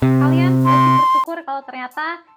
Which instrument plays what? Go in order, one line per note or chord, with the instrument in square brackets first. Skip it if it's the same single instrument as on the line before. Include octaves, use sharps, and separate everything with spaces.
[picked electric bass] C3
[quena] C6